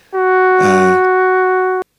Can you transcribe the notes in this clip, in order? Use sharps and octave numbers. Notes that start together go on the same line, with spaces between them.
F#4